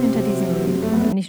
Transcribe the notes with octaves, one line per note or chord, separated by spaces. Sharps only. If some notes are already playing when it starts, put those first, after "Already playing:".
Already playing: C3 C4
F#3
F#2
F#2
A3
B3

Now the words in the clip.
hinter diesem, nicht